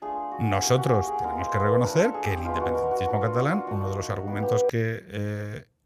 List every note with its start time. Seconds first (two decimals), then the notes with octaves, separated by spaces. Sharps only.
0.02 A3 D4 F4 G#4
0.31 F#4
0.62 A#3 C#4 E4 G4
0.78 F#4
0.93 G4
1.08 G#4
1.24 G#3 C4 F4 A#4
1.39 C5
1.54 B4
1.69 B4
1.84 A3 D4 F4 A#4
1.99 A4
2.14 G#4
2.24 G4
2.35 G4
2.44 F3 G#3 B3 D4 F4
2.60 F#4
2.75 A#4
2.91 F#4
3.05 A#3 D4 F4 F#4
3.21 F4
3.36 F#4
3.52 F4
3.67 F3 A#3 D#4 F#4
4.27 G3 B3 E4 G4
4.43 G4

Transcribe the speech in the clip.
nosotros tenemos que reconocer que el independentismo catalán, uno de los argumentos que eh,